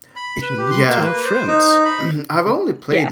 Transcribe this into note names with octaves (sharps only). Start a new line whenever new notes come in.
B5
B4
G4
C6
A#3
B4
C5
D#4
B5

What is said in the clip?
You need to have friends. I've only played Yes.